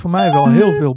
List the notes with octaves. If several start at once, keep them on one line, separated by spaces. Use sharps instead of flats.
F5
G#5
A#3
G#4